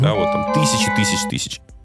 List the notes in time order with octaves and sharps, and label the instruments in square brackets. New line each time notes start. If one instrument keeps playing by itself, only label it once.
[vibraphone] G#3 [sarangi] D5
[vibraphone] A3 [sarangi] C5
[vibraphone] G#3 [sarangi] B4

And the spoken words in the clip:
да, вот там тысячи, тысяч, тысяч.